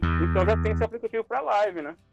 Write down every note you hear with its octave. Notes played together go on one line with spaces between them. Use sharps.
E2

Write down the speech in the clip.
então já tem esse aplicativo para live, né?